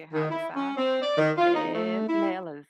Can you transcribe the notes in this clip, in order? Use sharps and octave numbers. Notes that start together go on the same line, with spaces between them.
D#3
E4
C#4
C4
D5
D#3
F4
D#4
A3
E4